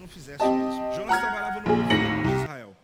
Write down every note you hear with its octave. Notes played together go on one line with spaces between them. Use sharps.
C4 G4 D#5 A5
F#5 A#5 F6 G#6
A#1 A#2 G#4
G#1 D#2 A2 A#6 C#7 F#7
C2 G4